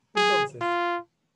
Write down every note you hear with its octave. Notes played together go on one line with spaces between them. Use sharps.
G#4
F4